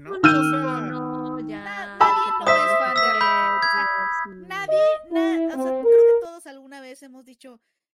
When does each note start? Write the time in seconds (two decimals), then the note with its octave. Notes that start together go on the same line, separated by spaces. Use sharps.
0.23 D#3 E6 F6 G6 D#7
2.01 A5 B5 E6
2.47 C5 E5 D#6 B6
2.96 E6 B6
3.21 B5 G6
3.62 G#6
4.69 D#5
5.11 E4
5.54 C4
5.84 A#4